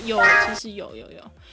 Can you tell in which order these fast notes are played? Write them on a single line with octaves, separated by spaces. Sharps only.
F5 A#5 D#5 G4 G#4